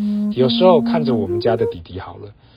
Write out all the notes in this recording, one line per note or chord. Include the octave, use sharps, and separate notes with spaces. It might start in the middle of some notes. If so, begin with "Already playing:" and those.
Already playing: G#3
A#3
F4
F#4
A#4